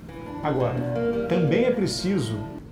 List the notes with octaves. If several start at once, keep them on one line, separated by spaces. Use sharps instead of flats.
E3
D4
D4
B2
E2
A#3
G3
A#3
A#3
A2
A2
F3
A2
D4